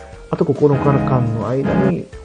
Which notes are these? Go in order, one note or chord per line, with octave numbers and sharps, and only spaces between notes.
E2 C#3 G#3 D#4
F#2 C#3 E3 G#3 C#4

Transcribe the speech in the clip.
あと9日間の間に